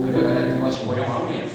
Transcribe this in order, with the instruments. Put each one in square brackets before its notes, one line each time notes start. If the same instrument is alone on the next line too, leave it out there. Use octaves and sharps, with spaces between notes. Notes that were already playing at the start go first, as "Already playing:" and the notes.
Already playing: [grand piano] C3 F#3 C4
E4
C4